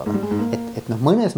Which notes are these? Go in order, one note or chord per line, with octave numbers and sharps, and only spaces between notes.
G#2
G3
G#3
G#2
A#3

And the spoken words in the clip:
ole, et, et noh, mõnes